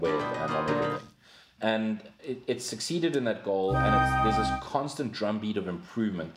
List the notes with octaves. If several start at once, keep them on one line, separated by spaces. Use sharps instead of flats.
G3 D4 E4 F4 D5
B2 E5 G5
D#5
A#3 F4 B4 C5 F#5 G#5
A#2 D3 F#3 D#4 F4
C5 F5 B5
C2 D#4 G5 D#6 G6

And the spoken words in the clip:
web and on everything and it, it succeeded in that goal and it's there's this constant drumbeat of improvement.